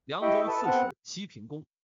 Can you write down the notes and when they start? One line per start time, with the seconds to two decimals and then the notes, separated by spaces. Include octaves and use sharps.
0.22 E4 G4 D#5 E5 G5 C#6
0.48 A4 B4 A5
0.66 B3 C4 F#5